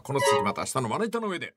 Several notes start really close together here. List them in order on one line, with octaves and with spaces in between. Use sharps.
B5 C#5 A#5 G#4